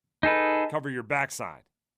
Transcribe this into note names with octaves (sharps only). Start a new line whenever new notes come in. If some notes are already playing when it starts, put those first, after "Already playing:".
D#4 G#4 A4 B4